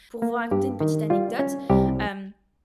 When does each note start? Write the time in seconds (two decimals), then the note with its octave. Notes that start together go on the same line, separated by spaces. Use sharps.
0.22 A#3
0.51 G2 G4
0.80 D#3
1.10 G3 F4
1.39 C#4
1.70 C2 G4